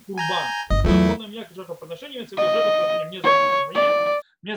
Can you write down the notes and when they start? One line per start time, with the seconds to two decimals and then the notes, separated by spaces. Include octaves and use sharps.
0.18 G#5 A#5 G6
0.70 G1 D#5
0.84 E2 F#3 A3 E4 F4
2.37 D#5
3.24 C#5
3.75 D5